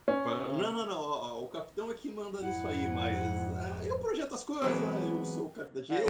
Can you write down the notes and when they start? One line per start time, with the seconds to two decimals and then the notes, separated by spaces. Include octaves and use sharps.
0.08 C#4
2.41 F2 G#2 E4 F#5
4.62 E3 F#3 G#3 B3 C4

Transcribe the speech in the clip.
Ah. Não, não, não, ó, o capitão é que manda nisso aí, mas ah, eu projeto as coisas, eu sou o cara da dinheiro.